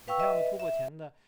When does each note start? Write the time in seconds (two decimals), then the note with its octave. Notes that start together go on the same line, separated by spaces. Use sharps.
0.08 B4 F5 G5 C#6 E6
0.20 B4 D#5 E5
0.60 E5